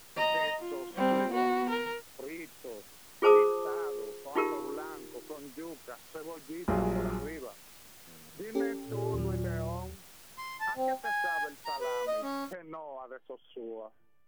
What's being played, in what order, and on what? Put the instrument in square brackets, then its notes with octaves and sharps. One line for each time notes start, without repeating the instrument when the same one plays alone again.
[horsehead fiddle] D#5 A#5
F4
G3 C4
B3 F#4
A#4
[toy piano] F4 G#4 C5 A5 D6 D#6
D#4 F4 G4 A#4
[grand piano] A#1 F#3 G3 F4 G#4
[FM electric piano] C#4 G4 A4
[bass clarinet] A#2
[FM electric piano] D#2 F#3
[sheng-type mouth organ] C6
A5
C4
G#5
A#5
B4
D#5
C#4